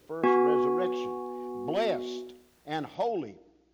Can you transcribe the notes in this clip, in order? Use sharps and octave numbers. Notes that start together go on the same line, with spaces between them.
B3 F#4 G#5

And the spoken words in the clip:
first resurrection. Blessed and holy